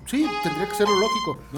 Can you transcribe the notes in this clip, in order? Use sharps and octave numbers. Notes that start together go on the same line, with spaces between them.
G#4
C6